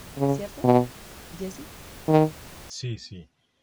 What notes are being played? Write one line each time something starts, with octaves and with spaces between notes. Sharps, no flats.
C#3
B2
D#3